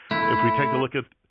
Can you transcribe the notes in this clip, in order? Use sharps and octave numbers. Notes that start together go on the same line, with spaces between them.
A3 E4